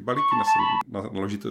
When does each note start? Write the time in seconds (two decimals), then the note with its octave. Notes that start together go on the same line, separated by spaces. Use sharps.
0.15 C#6
0.31 A5
0.45 A5
0.59 B5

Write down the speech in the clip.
balíky, naložíte